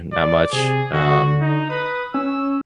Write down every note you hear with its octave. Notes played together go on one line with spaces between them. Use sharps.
D5
C3 G#4
D3 F#4
D#4
B4 D#6
C#4 E6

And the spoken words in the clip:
Not much. Um,